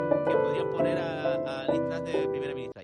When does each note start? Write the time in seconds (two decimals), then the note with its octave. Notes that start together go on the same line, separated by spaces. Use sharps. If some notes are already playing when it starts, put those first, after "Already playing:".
Already playing: E2 D3 F3 B4 D5
0.11 B4 D5
0.27 B4
0.34 A4 C5
0.57 G4
0.79 E2 D3 F3 C5 E5
1.24 C5 E5
1.68 E2 C3 E3 B4 D5
2.14 G4 B4